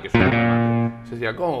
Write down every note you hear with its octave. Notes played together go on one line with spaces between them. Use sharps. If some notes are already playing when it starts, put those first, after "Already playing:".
A#2
F#2
C3
A#2